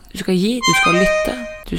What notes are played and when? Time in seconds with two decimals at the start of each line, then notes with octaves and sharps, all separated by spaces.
0.63 C6
0.73 G5
0.83 D#6
0.94 D#5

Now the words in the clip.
du skal gi, du skal lytte, du